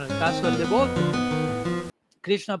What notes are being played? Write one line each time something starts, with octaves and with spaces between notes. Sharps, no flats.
G#2 C#4
D#3 C4
A#2 B3
A#3
F3 B3
F2
D3 F3
G#2 B3
D#3
A2
F3